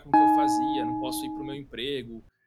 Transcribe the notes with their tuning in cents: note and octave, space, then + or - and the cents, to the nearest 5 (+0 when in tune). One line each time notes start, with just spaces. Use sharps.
D#4 +0 G#5 +20